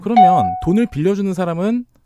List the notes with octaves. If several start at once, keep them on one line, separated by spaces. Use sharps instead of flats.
F#5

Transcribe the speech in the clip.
그러면 돈을 빌려주는 사람은